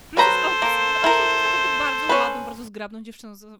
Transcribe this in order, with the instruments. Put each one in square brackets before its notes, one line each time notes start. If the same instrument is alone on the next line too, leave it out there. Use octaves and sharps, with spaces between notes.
[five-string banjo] F#3 B4 A#5 [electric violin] A4 C5
[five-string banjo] A#3
E4 A#4
C#4 B4